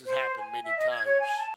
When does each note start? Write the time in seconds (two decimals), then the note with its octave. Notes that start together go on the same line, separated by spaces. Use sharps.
0.06 C5
0.37 G#5
0.63 E5
0.77 D#5
0.91 G#6
1.05 C#5
1.20 G#5
1.37 A5